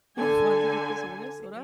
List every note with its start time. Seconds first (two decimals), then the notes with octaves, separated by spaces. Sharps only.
0.18 D3 A4 G#5